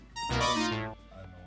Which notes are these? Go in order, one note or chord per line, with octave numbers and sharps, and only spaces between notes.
A#5
C2 B2 A#3
D5 D#5 B5 C#6 D6
D#4 F4
A2